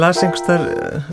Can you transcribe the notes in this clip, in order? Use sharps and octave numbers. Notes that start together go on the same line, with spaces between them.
F4 A#4 E5 G5 B5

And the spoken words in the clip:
las einhverstar eh,